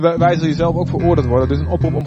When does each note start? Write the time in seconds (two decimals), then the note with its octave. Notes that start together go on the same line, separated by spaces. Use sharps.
0.17 D3 F3 B3
0.58 F1
0.99 E2 B2
1.40 E2
1.81 C3 E3